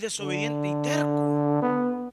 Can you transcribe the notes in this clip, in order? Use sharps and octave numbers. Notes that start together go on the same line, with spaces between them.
D3
B3